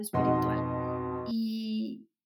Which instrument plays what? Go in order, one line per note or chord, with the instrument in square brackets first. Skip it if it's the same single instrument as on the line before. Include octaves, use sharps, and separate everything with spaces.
[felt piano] F2 G#2 B2 D#5 F#5 C6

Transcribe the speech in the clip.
espiritual y,